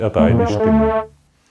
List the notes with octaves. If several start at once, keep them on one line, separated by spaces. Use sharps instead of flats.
A3
A#2
A#3
G#2
A3